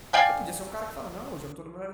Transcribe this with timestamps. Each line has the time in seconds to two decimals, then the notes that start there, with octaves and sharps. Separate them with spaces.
0.13 D5 F5 G5 G#5